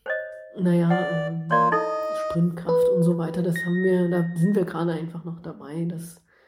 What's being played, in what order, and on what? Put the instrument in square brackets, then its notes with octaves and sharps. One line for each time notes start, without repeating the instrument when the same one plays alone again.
[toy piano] C5 C#5 D#5
[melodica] D5 [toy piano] F#5
[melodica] A#3 F4 [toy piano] C#5 D5
[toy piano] D#4 E4 A4 [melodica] D#5
[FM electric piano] B4
A#6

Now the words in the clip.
naja, ähm, Sprintkraft und so weiter, das haben wir, da sind wir gerade einfach noch dabei, das